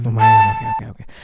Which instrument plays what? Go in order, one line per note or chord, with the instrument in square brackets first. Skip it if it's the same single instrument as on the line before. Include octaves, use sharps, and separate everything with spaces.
[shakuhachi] A5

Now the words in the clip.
Lumayan. Oke, oke, oke.